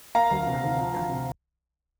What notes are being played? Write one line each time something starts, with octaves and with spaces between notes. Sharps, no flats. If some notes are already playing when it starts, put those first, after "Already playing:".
A#3 F5 A#5
D2
C3
D2
F3
D2
C3